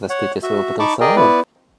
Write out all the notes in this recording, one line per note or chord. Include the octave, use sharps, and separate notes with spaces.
C#5 F#5
F#4 E5
D#4 A5 B5 C#6 D6
G#4 A#4 D5 D#5 G5
B3 E4 B4 D5